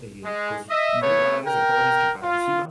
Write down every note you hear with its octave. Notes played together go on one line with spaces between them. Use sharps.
G#3
D#5 E5
A3 B3 C#5
A#4 G5
F4